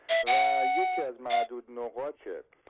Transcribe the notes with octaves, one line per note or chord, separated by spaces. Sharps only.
E5
F#5
F5